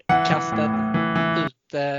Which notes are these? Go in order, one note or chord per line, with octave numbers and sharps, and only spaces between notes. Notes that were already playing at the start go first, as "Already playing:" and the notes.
E3 F#5
E3
A2
A2
E3
E3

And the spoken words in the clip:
kastat ut